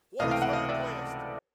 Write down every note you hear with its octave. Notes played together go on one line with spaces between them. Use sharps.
C#2 C3 E3 A3 D#5 F5
F5 G5
E5 F#5
D#5 F5
D5 E5